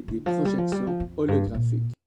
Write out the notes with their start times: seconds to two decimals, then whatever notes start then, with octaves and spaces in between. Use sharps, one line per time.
0.08 D3
0.26 F3
0.45 G3
0.58 F3
0.72 G3
0.87 F3
1.00 F2
1.28 G2
1.47 G2
1.54 A#2